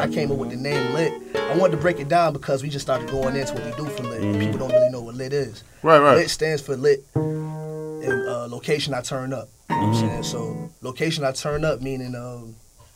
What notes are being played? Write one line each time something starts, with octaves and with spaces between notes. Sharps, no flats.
A#3 D#4 G#4
F#4 G4 A4 A#4
G#3 A4 A#4 C#5
D#3
C5
A#3
D4
D3
C#5
G#3
C#5
G3
A3
E2
D#5
D#3
G4 G6
E2 A2 D3 B3 A#5 C6